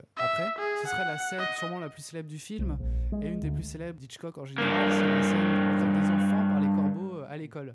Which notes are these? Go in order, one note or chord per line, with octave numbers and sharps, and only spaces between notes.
E5
G#4
F#5
D#5
C2
A#1
G#3
D2
G2 A#3